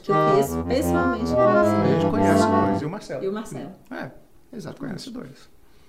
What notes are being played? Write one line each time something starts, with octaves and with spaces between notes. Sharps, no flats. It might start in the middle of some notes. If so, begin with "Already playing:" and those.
D#3 G4
C#3
E2
F2
F2
E2 F4
E2
B2
G4
G#3 F#4
F4
G#2 E4
E3
G2
G2
A3 E4
F4
G2
F#4
G#2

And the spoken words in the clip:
Que eu conheço pessoalmente dois. o A gente conhece dois, e o Marcelo. E o Marcelo. É, Exatamente. conhece dois.